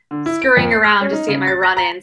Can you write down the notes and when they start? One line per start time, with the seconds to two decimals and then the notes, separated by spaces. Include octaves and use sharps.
0.11 D3
0.26 E4
0.42 D7
0.57 F2
0.72 C7
0.84 F6
1.01 C#4
1.12 D#4
1.28 C#3
1.47 A6
1.63 A#6
1.77 A#5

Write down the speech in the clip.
scurrying around just to get my run in.